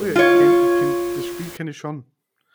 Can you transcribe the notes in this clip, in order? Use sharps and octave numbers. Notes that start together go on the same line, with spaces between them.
F4 C#5